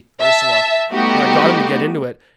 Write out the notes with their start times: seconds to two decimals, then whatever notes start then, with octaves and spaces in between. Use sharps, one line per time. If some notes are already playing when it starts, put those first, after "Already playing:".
0.20 E5 A5
0.91 G3 A3 B3 D#4 F#4 G4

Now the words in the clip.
ursula but i got him to get into it